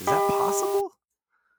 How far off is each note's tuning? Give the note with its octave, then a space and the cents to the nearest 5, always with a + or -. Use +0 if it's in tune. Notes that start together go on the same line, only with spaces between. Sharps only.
G4 +30 D#5 +0 B5 +10